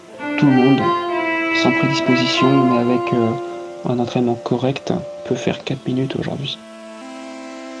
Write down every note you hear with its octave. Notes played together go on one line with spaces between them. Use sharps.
D4
G4
F4
E4
E4
F4
F4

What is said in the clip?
tout le monde sans prédisposition, mais avec euh, un entraînement correct, peut faire 4 minutes aujourd'hui.